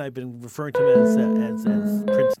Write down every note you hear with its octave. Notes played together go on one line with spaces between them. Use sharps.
B4
A3
G#3
C5